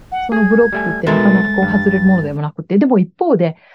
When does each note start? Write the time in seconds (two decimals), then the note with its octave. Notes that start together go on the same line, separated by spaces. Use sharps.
0.12 F#5
0.32 G#4 G#6
0.73 G3 A3 G#5
1.06 B2 G#3 D#4 A4 A#4 E5 A6
1.62 G2